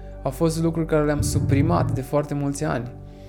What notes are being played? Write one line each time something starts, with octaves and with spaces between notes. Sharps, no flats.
D2 G#2 B3 D4
F#2 B2 D3 F3
F#2 B2
E3
A1 A2 D#3 C#4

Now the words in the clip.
Au fost lucruri care le-am suprimat de foarte mulți ani.